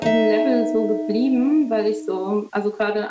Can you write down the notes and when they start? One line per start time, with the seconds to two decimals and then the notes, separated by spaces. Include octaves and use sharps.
0.02 D#4 E5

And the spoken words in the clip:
diesem Level so geblieben, weil ich so, also gerade